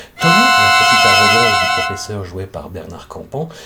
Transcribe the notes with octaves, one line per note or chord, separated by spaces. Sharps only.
F5 F#5 C6 E6